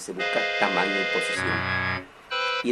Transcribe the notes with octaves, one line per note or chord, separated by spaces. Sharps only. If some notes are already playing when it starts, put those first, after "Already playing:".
G#4 B4 C5 D#5 F5
F#2 B2 F#3 G#6
B4 C5 G5 B5 E6 F#6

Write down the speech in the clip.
se busca tamaño y posición. Y